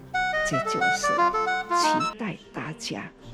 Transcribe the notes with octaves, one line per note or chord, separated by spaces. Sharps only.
F#5
D#5
E5
A4
F#5
D5
F4
A4
F#5
F4
D#4
E6